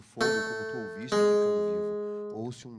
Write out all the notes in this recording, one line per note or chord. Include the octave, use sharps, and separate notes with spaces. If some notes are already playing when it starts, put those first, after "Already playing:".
A3
G#3